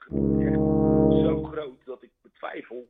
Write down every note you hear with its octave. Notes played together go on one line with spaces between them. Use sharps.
C#2 D#3